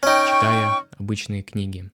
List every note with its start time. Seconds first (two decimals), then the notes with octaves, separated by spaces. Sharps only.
0.03 C#4 D#4 G5 C#6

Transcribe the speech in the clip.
читая обычные книги.